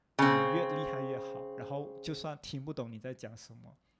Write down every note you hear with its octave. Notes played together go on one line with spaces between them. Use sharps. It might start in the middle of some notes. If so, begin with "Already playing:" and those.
C#3 C4